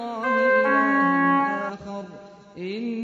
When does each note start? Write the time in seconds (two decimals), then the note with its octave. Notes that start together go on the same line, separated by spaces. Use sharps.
0.23 C5
0.64 C#4